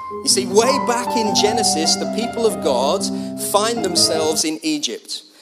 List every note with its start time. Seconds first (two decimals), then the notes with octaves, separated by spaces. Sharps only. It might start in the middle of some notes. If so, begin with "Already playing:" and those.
Already playing: C6
0.10 G#3
0.30 B2
0.50 G3
0.63 C6
0.68 G3 B5
0.88 G3
1.07 G3 A5
1.26 B2 G5
1.38 F5
1.45 G3 F#5
1.65 G3
1.84 G3 F5
2.03 C3 E5
2.22 G3 F5
2.36 E5
2.42 G3
2.50 D#5
2.62 G3 E5
2.81 G3
2.99 C3
3.19 C3
3.39 G#3
3.57 G#3
3.77 E3 F5
3.96 A2 D#5
4.07 E5
4.15 G#3 F5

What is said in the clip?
You see, way back in Genesis, the people of God find themselves in Egypt.